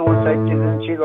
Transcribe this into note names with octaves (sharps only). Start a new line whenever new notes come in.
A2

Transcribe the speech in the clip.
o'n sakkizinchi yili